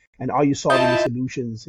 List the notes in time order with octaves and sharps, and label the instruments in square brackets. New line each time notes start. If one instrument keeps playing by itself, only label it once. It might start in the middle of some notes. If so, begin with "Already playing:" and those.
[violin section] E4 F4 A5 [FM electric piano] D#5 G6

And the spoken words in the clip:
And are you solving the solutions?